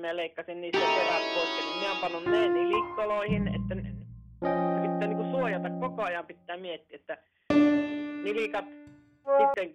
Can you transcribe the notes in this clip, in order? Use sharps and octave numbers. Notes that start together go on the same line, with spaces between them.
E3 C#4 D#4 F#4 G4 A4
F4
C6
A#1 E3 G3 G#3
F3 C#4 D#5 G5
D4
C#4